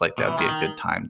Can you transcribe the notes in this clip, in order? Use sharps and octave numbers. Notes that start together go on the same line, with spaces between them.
B2
E3
D#3
D#3